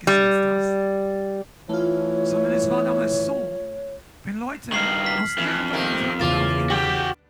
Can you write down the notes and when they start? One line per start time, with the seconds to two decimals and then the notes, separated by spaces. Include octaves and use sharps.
0.07 G3
1.69 E3 A3 F4 C#5
4.72 G2 D#3 F6 C7 F#7
5.04 F6 B6
5.38 F2 E3
5.73 C3 D#3 A#3
6.19 E2 C#3 A#3 F4 D6 A6 E7
6.70 F#4 G4 G5